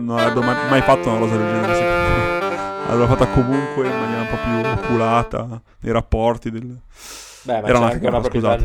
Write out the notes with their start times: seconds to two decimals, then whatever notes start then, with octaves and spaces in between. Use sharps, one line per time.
0.17 F2 E4
0.25 D4
0.32 C4
0.39 D4
0.55 D3
0.66 A3
0.79 G3
0.91 F2 F3
1.29 D3
1.62 G3
1.65 F2 F3
2.04 D3
2.40 G2 G3
2.47 F3
2.54 G3
2.78 D3
3.14 G2
3.52 D3
3.83 G3
3.88 G2 A3
4.26 D3
4.62 G2 A3
4.72 G3
4.82 A3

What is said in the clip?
non avrebbero mai, mai fatto una rosa del genere, secondo me. L'avrebbero fatta comunque in maniera un po' più oculata nei rapporti. Del... Beh, ma Era una anche una proprietà scusate.